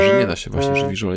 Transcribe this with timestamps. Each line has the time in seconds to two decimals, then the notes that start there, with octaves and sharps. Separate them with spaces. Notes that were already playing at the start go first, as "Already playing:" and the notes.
Already playing: G3
0.55 C#3